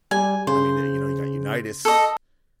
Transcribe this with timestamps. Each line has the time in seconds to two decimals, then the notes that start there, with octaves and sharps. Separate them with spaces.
0.11 G3 G4 G#5
0.47 C#3 C5
1.85 A4 D#5